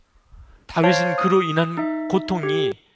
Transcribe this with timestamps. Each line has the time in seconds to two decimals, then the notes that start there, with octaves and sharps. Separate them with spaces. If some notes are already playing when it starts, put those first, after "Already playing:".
0.83 C5 C#5 F5 A5
1.18 D#6
1.77 D#4 E5
2.43 G4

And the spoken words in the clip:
다윗은 그로 인한 고통이